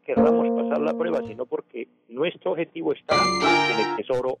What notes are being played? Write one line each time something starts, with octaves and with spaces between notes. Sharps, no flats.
A#3 C5
C#2 F#3 D5 C7
D3 E4 F4 A#4 E5 G5 G#5 A#5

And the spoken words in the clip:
querramos pasar la prueba, sino porque nuestro objetivo está en el tesoro